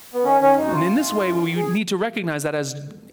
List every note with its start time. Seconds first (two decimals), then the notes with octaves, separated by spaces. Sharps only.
0.14 B3
0.24 D#3 C#4
0.41 D#3 C#4
0.57 F#2 D#4
0.67 F#4
0.73 F#2 F4
0.90 F#2
1.06 D#3
1.23 F#2
1.39 D#3
1.56 G#4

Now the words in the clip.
And in this way, we need to recognize that, as